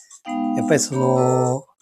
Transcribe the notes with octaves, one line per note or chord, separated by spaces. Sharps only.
G#3 B3 D#4 F5 G5
A#3 D4 G4 C#5 A#5 B5
A4 B4 D#5 A#5 D6 E6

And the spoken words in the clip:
やっぱりその、